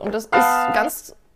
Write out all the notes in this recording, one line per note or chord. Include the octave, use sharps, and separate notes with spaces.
B3 F5 A5